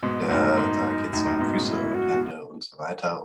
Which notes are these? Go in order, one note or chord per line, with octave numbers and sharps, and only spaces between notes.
G#2 B2
F#2 A2 D#4
G#2
F#2 A2 D#4
F#2 A2
G#2 B2
A2 C#3
E4
F#4